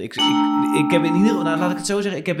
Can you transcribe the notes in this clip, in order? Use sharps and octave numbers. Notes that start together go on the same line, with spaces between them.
A3 D4 G5 A#5 E6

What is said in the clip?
Ik, ik, ik heb in ieder geval, nou laat ik het zo zeggen, ik heb